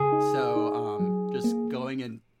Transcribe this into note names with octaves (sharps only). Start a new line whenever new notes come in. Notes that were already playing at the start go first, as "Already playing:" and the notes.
Already playing: C#3 G#4
D#4
D#4
F#3
A#3